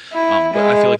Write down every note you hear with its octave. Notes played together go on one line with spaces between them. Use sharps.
E4
G#3